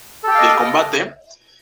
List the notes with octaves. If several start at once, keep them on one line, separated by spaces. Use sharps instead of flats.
G4 A4 D#5 F5 G5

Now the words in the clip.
del combate.